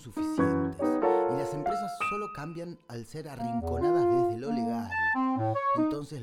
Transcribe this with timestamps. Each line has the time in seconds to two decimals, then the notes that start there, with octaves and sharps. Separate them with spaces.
0.17 D#4
0.37 F#2 E3 B4 C#6 G#6
0.79 B3 D#4 G4 C#5
1.02 F4 A4 A#4 C#5 F#5 A5
1.66 F5 E6
2.00 D#6 D7 E7
3.37 A#3
3.60 E2
3.81 F4
4.46 A#3
4.90 A5
5.14 C4
5.37 A2
5.55 C#5
5.77 D#4